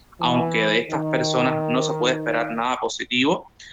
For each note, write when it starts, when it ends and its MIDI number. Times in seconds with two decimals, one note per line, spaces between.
0.20 0.76 52
0.89 2.58 51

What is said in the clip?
aunque de estas personas no se puede esperar nada positivo,